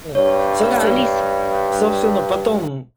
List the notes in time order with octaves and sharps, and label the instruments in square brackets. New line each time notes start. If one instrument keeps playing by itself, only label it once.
[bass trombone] G2 [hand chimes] C#5